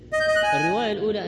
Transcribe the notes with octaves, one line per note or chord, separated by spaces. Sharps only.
D#5
G6
D#5
F#6
G#5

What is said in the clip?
الرواية الأولى